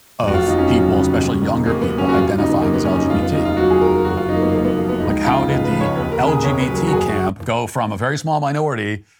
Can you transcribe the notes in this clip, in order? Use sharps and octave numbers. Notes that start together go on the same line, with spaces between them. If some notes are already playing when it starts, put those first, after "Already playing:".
F1 F#4
F4
D#2 D#4
C#4
F#3
C#3
D#2
D#3
D#2 A#3
B3
F#3
C#4
F#4
D#2 F4
F4
C#3 D#4
B3
D#2 A#3
B3
F#3 C#4
D#4
F1 F4
B3
D#2 D#4
F4
F#3 F#4
G#4
D#3 A#4
F#1 F#4
F4
F#2 D#4
A#3
B3
F#1 A#3
B3
F3 A#3
B3
C#2 D#4
C#3 F4
C#2 B4
B4
F3
C#5
D#2 B4
A#4
C#3
G#4
D#2 C#5
B4
F#3
A#4
F#4
F#1 G#4
F#4